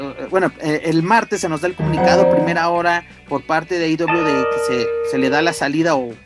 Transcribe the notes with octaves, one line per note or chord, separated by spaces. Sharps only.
D#2 D#4
F2 C5 D5 F#5
A#4 D5 D#5 A5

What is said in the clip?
Bueno, eh, el martes se nos da el comunicado, primera hora, por parte de AEW de que se, se le da la salida o